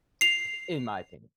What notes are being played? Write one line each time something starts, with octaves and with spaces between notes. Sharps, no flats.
C7 F7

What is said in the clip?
In my opinion.